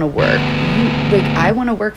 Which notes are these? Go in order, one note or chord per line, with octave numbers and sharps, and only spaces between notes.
D2 B3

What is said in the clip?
to work. You, like, I want to work